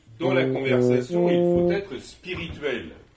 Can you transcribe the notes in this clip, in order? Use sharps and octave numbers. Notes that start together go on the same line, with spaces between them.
C3
B2
F3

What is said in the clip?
dans la conversation, il faut être spirituel,